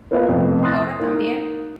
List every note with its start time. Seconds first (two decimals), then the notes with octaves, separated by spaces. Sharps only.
0.11 A#3 B3 F4 B4 D#5 F5
0.29 F2 C3 A3 B3
0.63 C6 D#6 F#6 A6 A#6
1.00 A#3 D#4